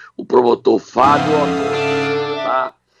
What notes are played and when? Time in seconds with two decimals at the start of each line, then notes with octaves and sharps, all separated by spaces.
1.03 F2 G#2 C#3 B3 E5 F5 D#6
1.37 A4
1.74 D4
2.36 E5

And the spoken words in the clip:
o promotor Fábio Ottoni. Tá?